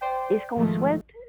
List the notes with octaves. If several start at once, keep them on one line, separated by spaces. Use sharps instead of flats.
C5 D5 G5
G#2 D#3 F3 A3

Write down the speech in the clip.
Et ce qu'on souhaite,